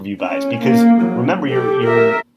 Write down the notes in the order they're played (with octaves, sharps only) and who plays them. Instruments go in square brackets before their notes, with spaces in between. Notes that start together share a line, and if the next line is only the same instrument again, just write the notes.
[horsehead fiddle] C#4
A#3
F#3
G4 A4
A#4 E5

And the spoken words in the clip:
view buys because remember you're you're